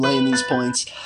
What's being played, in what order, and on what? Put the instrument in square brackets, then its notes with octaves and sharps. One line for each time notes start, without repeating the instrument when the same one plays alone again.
[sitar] B4
[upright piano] F#6 A6
G6